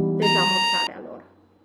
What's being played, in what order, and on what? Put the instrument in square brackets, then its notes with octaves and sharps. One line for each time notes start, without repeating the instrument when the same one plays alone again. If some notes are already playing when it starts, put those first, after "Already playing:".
Already playing: [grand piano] E3 G3 B3 D#4 G4
[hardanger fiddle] A#5